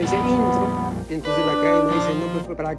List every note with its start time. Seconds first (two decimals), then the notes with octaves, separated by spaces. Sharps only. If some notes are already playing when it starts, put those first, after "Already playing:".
0.02 F2 A#2 G3 B3
1.25 D4 B4
1.91 F3 C5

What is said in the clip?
dice intro, entonces la academia dice, no, pues para